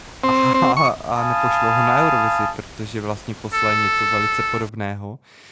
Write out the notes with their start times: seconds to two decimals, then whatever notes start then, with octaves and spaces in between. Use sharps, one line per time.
0.24 C4
0.54 C4
0.77 C#6
1.17 F5 G#5 A5 B5 D#6
3.53 A4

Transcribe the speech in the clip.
a, a nepošlo ho na Eurovizi, protože vlastně poslali něco velice podobného.